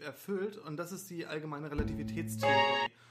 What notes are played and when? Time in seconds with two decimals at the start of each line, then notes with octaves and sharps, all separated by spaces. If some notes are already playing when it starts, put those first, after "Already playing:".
1.78 A2
2.43 G#4 C#5 A#5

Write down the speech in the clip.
erfüllt und das ist die allgemeine Relativitätstheorie.